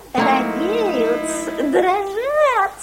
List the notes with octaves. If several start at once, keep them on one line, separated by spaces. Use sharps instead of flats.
F#3 A3 A#3 C4 D#4 E4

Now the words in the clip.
Робеют, дрожат.